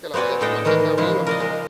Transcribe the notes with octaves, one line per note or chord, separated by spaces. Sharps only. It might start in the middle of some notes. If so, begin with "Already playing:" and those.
B3 C4 F#4 D5 G#5
A2 G#3 G#4 A4 D#5 G5
D#3 E3 G#3 A#4
C#3 F3 G#3 E4
A#4 D5 D#5
G#3